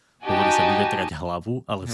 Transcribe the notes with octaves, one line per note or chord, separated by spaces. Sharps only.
D#4 F#4 G4 D#5 G#5 A5